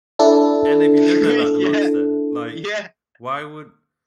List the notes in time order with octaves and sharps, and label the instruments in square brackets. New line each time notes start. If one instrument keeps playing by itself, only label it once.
[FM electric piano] D4 E4 A4